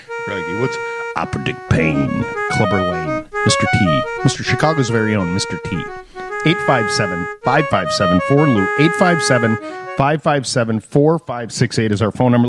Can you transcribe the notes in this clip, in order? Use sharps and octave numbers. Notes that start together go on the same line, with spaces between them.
A#4
F#4
C#4
D#4
C#5
A#4
G#4
F#5
D#5
F#5
D#5
F#4
D#4
G#4
C#5
F#5
D#5
A#4
F#4
F#4
G#4
A#4
A#4
A#4
G#4
F#4
F#4
G#4
A#4
C#5
D#5
D#5
D#5
C#5
C#5
G#4
D#4
F#4
C#5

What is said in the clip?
Rocky. What's predict pain. Clubber Lang. Mr. T. Mr. Chicago's very own Mr. T. 857 557 4 Lou. 857 557 4568 is our phone number.